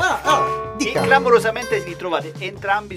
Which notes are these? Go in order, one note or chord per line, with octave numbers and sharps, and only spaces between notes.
A3 F#4
F#2 C6
C5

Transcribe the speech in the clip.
allora, allora, E dica. clamorosamente li trovate entrambi